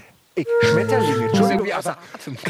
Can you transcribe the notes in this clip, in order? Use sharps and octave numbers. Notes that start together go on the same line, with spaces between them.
A#4
A2
A4
G3 F5